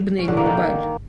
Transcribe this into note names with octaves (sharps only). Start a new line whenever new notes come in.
C#4
D3
A#3
D#3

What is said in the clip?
бней лирубаль,